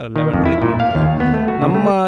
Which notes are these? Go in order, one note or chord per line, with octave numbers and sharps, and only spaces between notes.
D#3
F2
E4
A#2
F5
D#2
B3
A3
F#4
C#3
A3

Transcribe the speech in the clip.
ಲ್ಯಾವೆಂಡರ್ ಇದು ಮಾಡ್ತಾ ಇದ್ದಾರೆ. ನಮ್ಮ